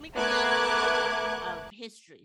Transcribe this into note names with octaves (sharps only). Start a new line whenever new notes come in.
A3 B3 A#4 D6 F#6 G#6